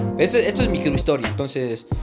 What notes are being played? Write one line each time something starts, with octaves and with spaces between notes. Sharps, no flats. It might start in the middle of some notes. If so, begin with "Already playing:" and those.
Already playing: G2 F3 A#3 F4
G2 F3 C4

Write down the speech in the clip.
esto, esto es microhistoria, entonces,